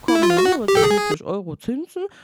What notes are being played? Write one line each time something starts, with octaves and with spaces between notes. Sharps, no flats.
E4
F4
F#4
G4
A4
G#4